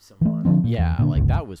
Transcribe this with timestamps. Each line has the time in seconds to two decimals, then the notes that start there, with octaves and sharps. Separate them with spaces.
0.21 E3 A3
0.45 D3 F3 G3 C4
0.64 A#2
0.78 E2
0.99 A#2 D3
1.15 G1 C#2